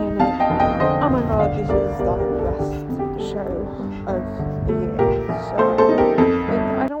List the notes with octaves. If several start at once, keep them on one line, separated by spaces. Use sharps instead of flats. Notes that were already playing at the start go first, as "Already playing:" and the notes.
Already playing: D#4
F2 F5 A5
D#5 G5
F1
D#5 G5
D3 C5 D#5
F1
D3 D5 F5
D2 A#4 D5
G3 A#4 D5
G4 A#4
D4
A4
D3 G4
F2
G4
G3 A4
D4
G2
G1
D3
A3
A#2 G4 A#4
A#1
A3 A4 C5
A4 C5
D#4
G4 A#4
F2 A4
G1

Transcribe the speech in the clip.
in it that was like, oh my god, this is like the best show of the year. So I, I don't